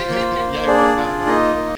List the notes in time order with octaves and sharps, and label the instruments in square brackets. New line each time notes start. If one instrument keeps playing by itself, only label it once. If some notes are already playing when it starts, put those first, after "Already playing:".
Already playing: [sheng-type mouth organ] F4 C5
A#3
A#3
D4 G#4 D5
F4
A#3 D#4 D#5
A#3